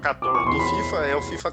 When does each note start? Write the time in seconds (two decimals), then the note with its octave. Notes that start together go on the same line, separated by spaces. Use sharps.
0.22 D6
0.35 C#6
0.47 E2 C6
0.59 B5